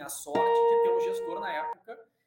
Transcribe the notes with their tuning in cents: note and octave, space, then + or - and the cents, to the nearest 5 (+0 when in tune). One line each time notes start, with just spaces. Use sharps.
A#4 +0 A#5 +0